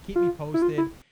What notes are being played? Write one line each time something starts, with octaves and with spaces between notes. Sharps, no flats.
F4
E4
F4
E4